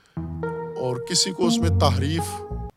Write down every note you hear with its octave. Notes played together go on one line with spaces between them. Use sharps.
E2
A#4
A#3
F#2
G#4
A#1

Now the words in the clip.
اور کسی کو اس میں تحریف